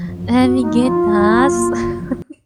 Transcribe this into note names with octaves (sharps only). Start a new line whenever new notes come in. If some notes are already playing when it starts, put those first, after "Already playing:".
Already playing: F3
F#2
F#2
F#2 F#4
A#3 D#4
F3 D#4
F4
F3
F#2
F#2
F#1
A#3
A#3
F#1
F3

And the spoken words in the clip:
äh, wie geht das?